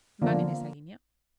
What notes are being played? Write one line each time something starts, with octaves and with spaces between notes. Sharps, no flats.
D3 F3 A#3